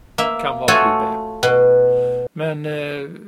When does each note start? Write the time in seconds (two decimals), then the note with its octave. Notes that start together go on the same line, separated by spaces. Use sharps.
0.18 A#3 E5
0.68 A3 F4 F#4 A4 C#5 G#5
1.43 B2